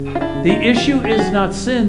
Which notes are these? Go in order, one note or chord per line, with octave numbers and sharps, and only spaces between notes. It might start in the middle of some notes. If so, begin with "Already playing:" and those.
Already playing: C#3
F4
D4 E4
C#3
D#4 F4
E3 F4 G4
G#4
G4
G3 F#4 G#4